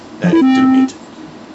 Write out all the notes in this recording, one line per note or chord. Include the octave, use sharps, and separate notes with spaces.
F3
E4
C4